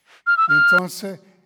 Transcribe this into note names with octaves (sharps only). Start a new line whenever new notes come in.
F6
E6
F6